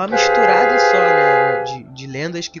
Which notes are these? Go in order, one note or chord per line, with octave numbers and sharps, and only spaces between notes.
G4 G#4 B4 C5 F5 G#5